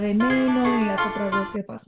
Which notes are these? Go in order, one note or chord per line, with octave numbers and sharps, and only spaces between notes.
F4
E3 G#4
D4
A3 G#4
D4
A3 F4
D4
D4 F4